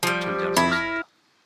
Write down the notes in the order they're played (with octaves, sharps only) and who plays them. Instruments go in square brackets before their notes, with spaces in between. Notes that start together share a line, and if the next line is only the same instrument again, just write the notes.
[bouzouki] F3 G3
[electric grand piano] F2 B5 G#6 [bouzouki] E4
[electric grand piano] F6 A#6